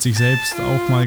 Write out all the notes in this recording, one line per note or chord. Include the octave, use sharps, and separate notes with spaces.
A5
F4